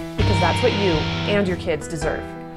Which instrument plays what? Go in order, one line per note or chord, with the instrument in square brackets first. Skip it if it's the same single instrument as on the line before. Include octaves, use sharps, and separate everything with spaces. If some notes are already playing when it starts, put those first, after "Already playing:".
[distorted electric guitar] E2 A#4 [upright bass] G2 D3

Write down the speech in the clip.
because that's what you and your kids deserve.